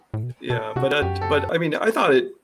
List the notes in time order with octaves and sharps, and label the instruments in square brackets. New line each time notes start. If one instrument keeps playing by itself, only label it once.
[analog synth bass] A2
B2
[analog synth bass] B2 [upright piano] A4
[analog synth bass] C3 [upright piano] F#4
[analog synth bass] F#2 [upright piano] G4
[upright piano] A4